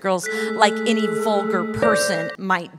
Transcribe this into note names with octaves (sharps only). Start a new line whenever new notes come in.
G#3 A3 G#4 A4 F#6 B6
C5 D5 D6 G6 A#6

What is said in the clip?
girls like any vulgar person might